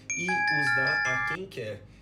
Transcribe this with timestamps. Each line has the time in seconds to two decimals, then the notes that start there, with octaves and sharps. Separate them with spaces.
0.10 D7
0.28 G#5 G#6
0.48 A6
0.67 F6 A6
0.87 A6
1.05 D6 C7